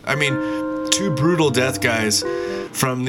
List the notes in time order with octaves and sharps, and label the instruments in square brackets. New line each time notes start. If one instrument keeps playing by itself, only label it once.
[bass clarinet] C5 [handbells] A6
[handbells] D#4 F6
[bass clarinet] G2
[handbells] F4 G4 B4
[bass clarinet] G3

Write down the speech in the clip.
I mean, two brutal death guys from